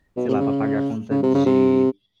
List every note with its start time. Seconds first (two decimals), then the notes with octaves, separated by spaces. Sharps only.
0.17 B2
0.29 C3
0.40 C#3
1.11 C#3
1.23 C3
1.35 C#3
1.46 C3